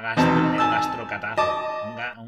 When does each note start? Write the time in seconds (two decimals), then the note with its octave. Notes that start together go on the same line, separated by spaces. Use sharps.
0.17 E2 B2 C4 D#4 A5
0.58 G#5 A5 E6
1.38 D#5 A5 D6